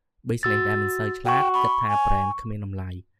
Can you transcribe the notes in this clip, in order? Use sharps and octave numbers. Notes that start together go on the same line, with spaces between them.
F#4 E6 A6
F#4 F#5 G5 C#6
B5 C#6
G#5